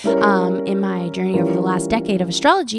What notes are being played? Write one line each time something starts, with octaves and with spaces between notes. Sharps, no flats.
G3 C#4 E4 A#4 C#5
E3 G3 C#4 F4 A#4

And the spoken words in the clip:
um, in my journey over the last decade of astrology